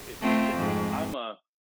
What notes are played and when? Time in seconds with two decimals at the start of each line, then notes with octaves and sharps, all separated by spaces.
0.21 A3 C4 F4
0.54 F2 G#2